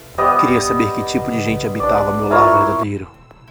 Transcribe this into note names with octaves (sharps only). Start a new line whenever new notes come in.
G3 B3 D#5 G5
D4 D5
E4 F4 A#4 C#5